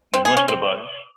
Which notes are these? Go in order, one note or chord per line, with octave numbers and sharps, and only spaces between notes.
C4
G#4
C#4
C4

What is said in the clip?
nos meus trabalhos,